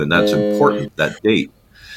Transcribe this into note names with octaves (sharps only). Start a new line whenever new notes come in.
G#2